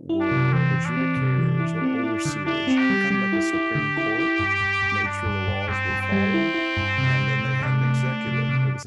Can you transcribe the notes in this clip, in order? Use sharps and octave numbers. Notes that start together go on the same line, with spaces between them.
E4
D4
C3
E3 C4
E3
D4
C4
C3
E3
E4
C4
E4
D3
D4 E4
C4
G4
G3
G3 G4
E4
E4
D3
E4
E4
G2
G2
G2
G2 D4
G2
G2
G2 C4
G2
C4
G3
E4
E4
G2
C3
C3
C3
C3 D4
A3
A3
C3
C3